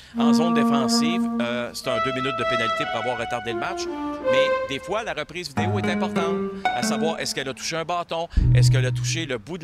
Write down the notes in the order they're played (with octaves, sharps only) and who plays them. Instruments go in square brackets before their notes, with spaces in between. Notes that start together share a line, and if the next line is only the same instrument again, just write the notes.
[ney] A#3
[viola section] E5
E5
F#5
F4
D4
C5
[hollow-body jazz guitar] G#2
G#3
G3
F#5
A3
[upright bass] B2 D#4